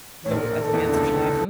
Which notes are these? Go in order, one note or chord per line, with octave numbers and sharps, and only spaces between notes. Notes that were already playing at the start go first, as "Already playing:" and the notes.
A2 C#5
A#1 A#2 A#4
A#1 A#2
A4
E2 E3
D3
C#2 C#3
E3
D3